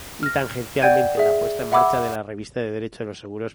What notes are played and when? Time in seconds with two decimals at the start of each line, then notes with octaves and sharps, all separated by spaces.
0.23 F6 A#6
0.82 D5 F#5 G5 G6 G#6 D#7
1.17 G#4 E5
1.72 E5 F#5 B5 D6 E6 G#6